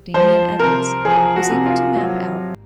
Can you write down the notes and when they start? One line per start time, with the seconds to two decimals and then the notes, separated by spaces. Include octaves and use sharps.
0.14 F3 C5
0.59 C3 A#4
1.05 F3 G#4
1.36 F#4
1.51 C3
1.66 F4
1.96 F#3